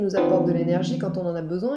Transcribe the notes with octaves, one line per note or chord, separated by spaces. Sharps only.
D#3 F3 B3 C4